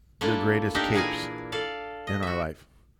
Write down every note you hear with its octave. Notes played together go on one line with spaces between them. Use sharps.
A3 A#3 D4 E4 F4
D4 D#4 G4 A#4 E5 G5
A#2 E3 E4 G#4 A#4 G#5
A4 D5 F5
D#5
F#4 E5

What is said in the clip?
the greatest capes in our life?